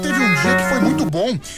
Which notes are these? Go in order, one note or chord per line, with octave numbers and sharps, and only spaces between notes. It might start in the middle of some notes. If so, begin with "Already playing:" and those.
Already playing: F#3
F#4
G#4
F4
F#3 F#4
F4
D#3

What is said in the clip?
teve um dia que foi muito bom,